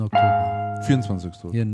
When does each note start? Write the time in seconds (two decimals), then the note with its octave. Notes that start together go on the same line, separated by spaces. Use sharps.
0.13 G#2 F5